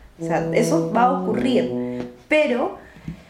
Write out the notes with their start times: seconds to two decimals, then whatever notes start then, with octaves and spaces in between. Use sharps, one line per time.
0.21 E3
0.95 F#3
1.31 B2
1.68 B2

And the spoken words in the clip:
O sea, eso va a ocurrir. Pero